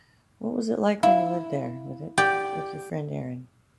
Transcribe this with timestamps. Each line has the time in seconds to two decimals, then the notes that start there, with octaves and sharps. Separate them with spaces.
1.03 E4 F5
2.18 G4 D5